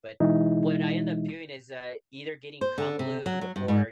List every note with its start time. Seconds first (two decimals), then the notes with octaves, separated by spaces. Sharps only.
0.20 B2 E3 G#3 D#4 E4
2.61 C5
2.78 D3
2.99 C3
3.26 F#3
3.41 F#3
3.56 G2
3.68 G#2